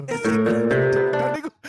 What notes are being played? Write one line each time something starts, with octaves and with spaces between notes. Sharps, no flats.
A#4
A2
A#2
C3
B3
D4